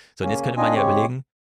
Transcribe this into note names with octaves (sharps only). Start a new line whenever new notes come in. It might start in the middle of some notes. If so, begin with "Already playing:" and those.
C#3 A#3 C#4
C4 D4 D#4 F4 D#5 G#5
C#3 G#3 C4 G4 C#5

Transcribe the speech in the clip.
So, und jetzt könnte man ja überlegen,